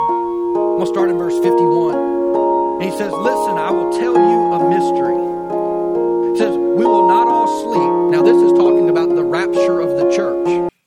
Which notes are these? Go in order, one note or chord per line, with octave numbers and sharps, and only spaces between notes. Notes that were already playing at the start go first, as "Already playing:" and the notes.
Already playing: A#3 A#5 C#6
F4
G#3
F4
A#3
C#4 F4
G#3 A#5
D#4
D#6
C#6
G#3 A#5
F4
F3 G#5
C#4 F4
F3
G#3 F4
A#3
C#4 F4
G#3 A#5
D#4
F3 C#6
C#4 F4
G#3 D#6
F4
G#3 C#5
F4
F3